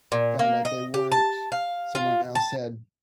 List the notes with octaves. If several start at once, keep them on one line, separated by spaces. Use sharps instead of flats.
A#2
A#3
D#5
G4
A5
F5
F4
A5